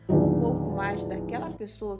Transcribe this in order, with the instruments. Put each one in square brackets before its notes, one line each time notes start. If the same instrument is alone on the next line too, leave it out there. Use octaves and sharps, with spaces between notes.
[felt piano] E2 A#2 D3 D#3 F#3